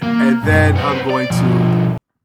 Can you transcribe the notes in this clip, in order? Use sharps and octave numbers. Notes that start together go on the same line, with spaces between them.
A#3
B1 F#2
B3 C4
D5
B2 F3